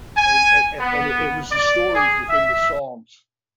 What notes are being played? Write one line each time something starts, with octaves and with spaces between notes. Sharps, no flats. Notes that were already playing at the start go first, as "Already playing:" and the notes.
G#5
B3
D5
G#4
E5